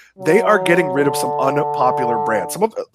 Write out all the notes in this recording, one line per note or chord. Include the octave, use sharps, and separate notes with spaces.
F#3
D3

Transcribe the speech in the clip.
they are getting rid of some unpopular brands some of